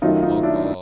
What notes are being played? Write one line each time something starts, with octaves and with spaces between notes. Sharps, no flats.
F#2 D#3 F#3 A3 D#4 F4
D#4 F4
D4 E4